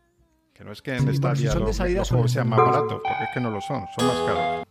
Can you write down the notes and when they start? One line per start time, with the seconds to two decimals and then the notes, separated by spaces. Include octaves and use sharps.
0.99 C#3
1.51 G1
2.11 B2
2.58 F#4 A4 F#5
3.05 F#5 G5
3.99 E2 G#4
4.36 F5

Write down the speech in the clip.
Que no es que en esta Stadia los, juegos sean más baratos, porque es que no lo son, son más caros